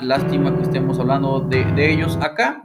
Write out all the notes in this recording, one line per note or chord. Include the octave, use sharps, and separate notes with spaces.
C2 D3 E3 F#3
E2 G#2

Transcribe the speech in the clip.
lástima que estemos hablando de, de, ellos acá.